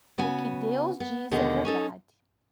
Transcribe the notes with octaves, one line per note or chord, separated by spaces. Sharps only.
C#3 B3 F#4 G#5
B3
D#2 B2 D3 G#3 B3 D#5
C#4 D#4 A4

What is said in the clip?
o que Deus diz é verdade.